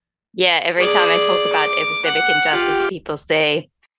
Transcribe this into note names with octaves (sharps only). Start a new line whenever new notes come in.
G#4 D5
D6
F#5
F4 G4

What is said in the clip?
Yeah, every time I talk about epistemic injustice, people say,